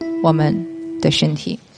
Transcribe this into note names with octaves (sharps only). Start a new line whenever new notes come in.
E4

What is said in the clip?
我们的身体。